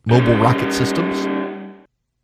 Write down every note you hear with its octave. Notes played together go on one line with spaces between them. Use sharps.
G3 C#4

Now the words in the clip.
mobile rocket systems.